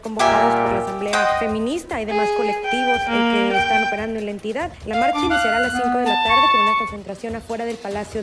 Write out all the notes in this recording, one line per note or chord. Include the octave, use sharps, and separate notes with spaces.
A#2 G3 A#3 G4 E5 G#5
C5 D#5 F#5 G5
G#4
G5
A#3
G5
F5
D4 D6
F5 F#6
B3
A5
C#6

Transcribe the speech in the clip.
convocadas por la Asamblea Feminista y demás colectivos eh, que están operando en la entidad. La marcha iniciará a las 5 de la tarde con una concentración afuera del Palacio